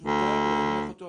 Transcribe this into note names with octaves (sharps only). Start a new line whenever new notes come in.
D2